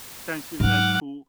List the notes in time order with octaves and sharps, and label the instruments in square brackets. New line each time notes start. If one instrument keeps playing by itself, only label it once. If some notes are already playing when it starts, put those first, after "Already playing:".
[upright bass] G#2 F#3 [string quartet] F#5 D6 F6